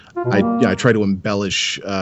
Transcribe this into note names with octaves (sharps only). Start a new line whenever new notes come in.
F4
B2
G3
A#3